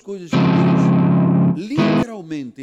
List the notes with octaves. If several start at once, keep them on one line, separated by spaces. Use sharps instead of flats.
C#3 F3 G#3 C4
D#3 G#3 B3 E4